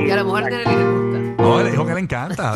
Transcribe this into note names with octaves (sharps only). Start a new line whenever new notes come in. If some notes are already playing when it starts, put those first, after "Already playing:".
Already playing: A#2 G3
A#2 G3 F4
A#2 F3 F4 A#4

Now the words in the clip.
Y a la mujer nene ni le gusta. No, él dijo que le encanta.